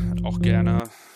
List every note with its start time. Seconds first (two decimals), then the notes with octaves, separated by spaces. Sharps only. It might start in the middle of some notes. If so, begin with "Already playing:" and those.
Already playing: A#1 G#2 F3
0.41 A#1 G#2 F3